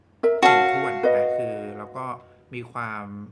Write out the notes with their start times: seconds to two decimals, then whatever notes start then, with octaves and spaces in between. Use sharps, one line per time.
0.23 A#4 E5
0.43 F#4 C#5 F5 A5
1.03 B4 D#5